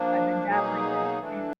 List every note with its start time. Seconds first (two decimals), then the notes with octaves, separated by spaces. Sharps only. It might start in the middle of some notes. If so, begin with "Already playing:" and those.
Already playing: F3 A#3 D4
0.47 B2 F#3 A#3 D#4 G#4
1.18 E3 A3 D4